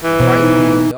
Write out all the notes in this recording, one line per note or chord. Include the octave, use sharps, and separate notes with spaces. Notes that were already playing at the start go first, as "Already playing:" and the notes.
E3
B2 C5
D#4